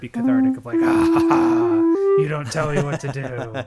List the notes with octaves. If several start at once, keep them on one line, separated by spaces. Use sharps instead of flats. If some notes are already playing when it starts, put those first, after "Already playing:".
A#3
C4
E4
F4
E4
G4